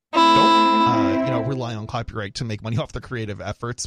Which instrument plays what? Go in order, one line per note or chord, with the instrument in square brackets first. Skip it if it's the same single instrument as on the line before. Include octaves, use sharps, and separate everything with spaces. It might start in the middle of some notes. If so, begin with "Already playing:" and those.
[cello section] A3 C4 [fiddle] E4
[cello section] C4 E4